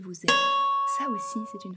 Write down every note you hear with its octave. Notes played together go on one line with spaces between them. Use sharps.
C#5